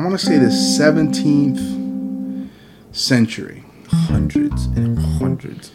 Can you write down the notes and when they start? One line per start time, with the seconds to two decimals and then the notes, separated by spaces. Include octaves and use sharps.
0.23 G3 G#3 C4
3.93 E3
4.09 D2
4.35 D4
4.51 B1
4.77 A#2
4.97 D#2
5.21 C3